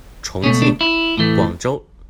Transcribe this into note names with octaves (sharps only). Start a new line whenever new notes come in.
C#2 B2 A3 C#4
D4
E4
A2 E3 A3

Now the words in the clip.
重庆、广州。